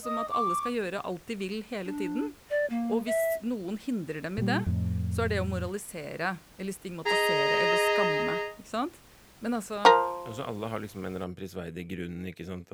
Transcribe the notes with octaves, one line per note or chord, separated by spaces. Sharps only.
D#5 D#6
C#6 D6
D4
D5
A#3
E5
A#2 G3
F2 A2
G#4 D#5 A#5
F3 A#4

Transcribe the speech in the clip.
som at alle skal gjøre alt de vil hele tiden. Og hvis noen hindrer dem i det, så er det å moralisere eller stigmatisere eller å skamme. ikke sant? Men altså Altså Alle har liksom en eller annen prisverdig grunn, ikke sant?